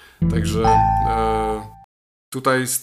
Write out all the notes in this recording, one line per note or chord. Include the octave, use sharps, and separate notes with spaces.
F1 E3
A1 G5 A5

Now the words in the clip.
Także tutaj